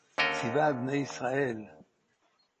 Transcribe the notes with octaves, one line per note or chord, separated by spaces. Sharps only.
D#2 D3 C#4 A4 A#4 D#5